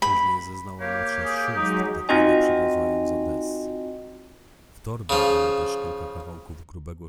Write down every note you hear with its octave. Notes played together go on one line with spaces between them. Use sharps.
B5
A#3 G4 C#5 F5
G#4
F#3 G#3 D#4
C4 D#4 F4 F#4 D#5 G#5
C#3 F3